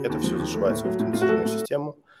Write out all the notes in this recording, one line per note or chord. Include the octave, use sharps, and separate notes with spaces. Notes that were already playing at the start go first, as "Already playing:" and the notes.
Already playing: C#3 F#4
D#2
F3
D#2
A3
A2
F#3
A2
A2 F4
F#4
F#3 A4
A2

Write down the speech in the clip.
Это все зашивается в автоматизированную систему.